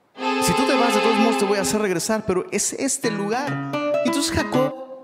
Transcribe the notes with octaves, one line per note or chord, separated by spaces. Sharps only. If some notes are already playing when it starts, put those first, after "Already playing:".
C4 G#4 A4
E3
B3
C#3
D4
E5
E4
G#3
D3